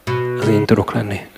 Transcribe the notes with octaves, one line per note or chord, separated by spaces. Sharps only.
B2
C#3